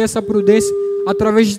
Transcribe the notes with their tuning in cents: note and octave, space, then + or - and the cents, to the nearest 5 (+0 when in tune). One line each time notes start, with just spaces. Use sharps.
G4 +40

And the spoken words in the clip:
essa prudência através